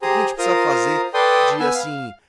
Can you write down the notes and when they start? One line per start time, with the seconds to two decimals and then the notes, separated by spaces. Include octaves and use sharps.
0.02 G4 G#4 C5 A#5 D#6
0.38 F4 A#4 C5 A#5 D#6
1.14 A4 B4 D5 G5 C6 D#6
1.60 B3 B4 G#5 E6
1.75 F5